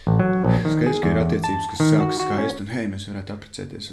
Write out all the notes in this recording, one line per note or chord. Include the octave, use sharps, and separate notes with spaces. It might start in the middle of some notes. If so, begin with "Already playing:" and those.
A1
F#3
A#1
D#3
G#4
E2
A5
D#3
F#4
F#4
C#4